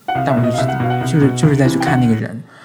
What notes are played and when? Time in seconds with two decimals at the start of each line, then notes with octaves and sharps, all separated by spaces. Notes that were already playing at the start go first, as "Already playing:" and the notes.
0.08 F#5
0.15 C2 F5
0.30 E5
0.37 B2
0.43 D#5
0.54 F5
0.58 C2 E5
0.68 F#5
0.80 B2 F5
0.90 F#5
1.01 C2
1.22 B2
1.43 D2
1.65 C3 E3
1.80 G5
1.87 D2 F#5